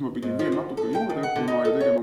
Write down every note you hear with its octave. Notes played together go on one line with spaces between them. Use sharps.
G#2
F3
D2
A4
G5
D#3
F#5
D3
D#4
A4
C#5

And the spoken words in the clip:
ma pidin veel natukene juurde õppima ja tegema